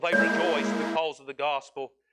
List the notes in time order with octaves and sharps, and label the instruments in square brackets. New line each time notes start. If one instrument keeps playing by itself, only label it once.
[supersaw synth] G#3 A#3 E4 [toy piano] C#5 [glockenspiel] G6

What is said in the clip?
They rejoiced because of the gospel.